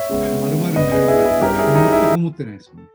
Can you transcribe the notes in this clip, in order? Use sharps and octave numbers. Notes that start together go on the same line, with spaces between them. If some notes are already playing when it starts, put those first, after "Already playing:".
Already playing: C#5 E5
C#3 G#3 B3
G2 G3 B3 B4 D#5
G#4 B4
E4 G#4
E4 G#4
G2 G3 C#4 G4 A#4
E4 G#4
D#4
E4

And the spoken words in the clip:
まるまる2年前、全く思ってないですよね。